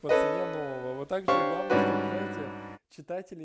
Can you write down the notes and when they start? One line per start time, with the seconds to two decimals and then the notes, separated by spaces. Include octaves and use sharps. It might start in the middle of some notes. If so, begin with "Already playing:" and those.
0.09 C#4 A4 B4 D#5
1.28 D4 G4 C5 C#5 F5 C#6
1.70 G#2 G3 C#4 D4 F#4 B4